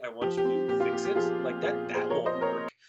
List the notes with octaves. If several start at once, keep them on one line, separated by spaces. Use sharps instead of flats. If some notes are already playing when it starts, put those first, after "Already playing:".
F3 G4
G4
C4
A#2 G4
F4
A#2 G4
G4
F3 F4 G#4
C4
A#2 F4 G#4
A#2
G#4 C5
F3 A#4 C#5
C5 D#5
C4
A#4 C#5